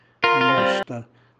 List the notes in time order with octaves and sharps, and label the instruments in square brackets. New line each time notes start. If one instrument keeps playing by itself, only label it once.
[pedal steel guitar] F4 [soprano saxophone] A#4
[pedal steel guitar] F4
[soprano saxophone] C4
[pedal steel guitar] G3